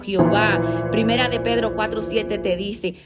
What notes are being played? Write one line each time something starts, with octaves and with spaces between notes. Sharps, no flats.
A#1 A#2 E3 F3